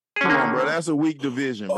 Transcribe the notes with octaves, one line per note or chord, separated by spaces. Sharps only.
D3 D#3 A#3 C#4 G#4